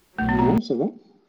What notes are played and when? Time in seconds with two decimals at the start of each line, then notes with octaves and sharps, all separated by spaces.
0.18 B1 A2 F#3 A3
0.29 B3
0.39 C4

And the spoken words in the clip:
Non, ça va.